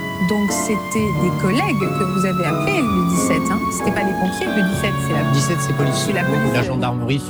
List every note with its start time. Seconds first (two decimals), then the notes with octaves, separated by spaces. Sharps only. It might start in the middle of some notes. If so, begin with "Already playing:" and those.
Already playing: G#3 C#4 E4 B5
0.48 A3 D4 F4 A4 C6
1.15 D#3 F#3 A#3 D4
1.47 C#6
1.80 B2 G#3 C#4 F4 E6
2.47 A2 E3 G#3 B3 D#4 D#6
2.80 D6
3.13 C3 F3 G#3 C4 C#6
3.79 A#2 G3 B3 E4 A4 G#5
4.46 F3 A3 D4 G5
4.78 C#5
5.12 A2 E3 A3 D4
5.79 A2 F3 G#3 B3 C#5
6.11 C5
6.45 C4 E4 G#4